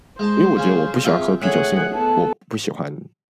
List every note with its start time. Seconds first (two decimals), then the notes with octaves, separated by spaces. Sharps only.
0.19 G#3 C5 A5
0.57 C#3 C#4 G#5
1.04 C4 F4 G#4 E5
1.42 A2 G#4 C#5 F#5 B5
1.93 B3 A4 A5